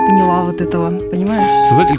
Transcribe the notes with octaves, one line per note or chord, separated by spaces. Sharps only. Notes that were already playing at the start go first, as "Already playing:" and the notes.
Already playing: C4 E4 G#4 A5
D#4 G#4
C#4 G#4 G#5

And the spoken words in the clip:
поняла вот этого, понимаешь? Создатель